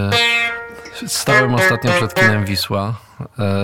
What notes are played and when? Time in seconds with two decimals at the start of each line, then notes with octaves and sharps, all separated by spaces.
0.12 A#3
1.29 G#3
1.58 F#3
1.87 F3
2.16 F#3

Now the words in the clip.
Stałem ostatnio przed kinem Wisła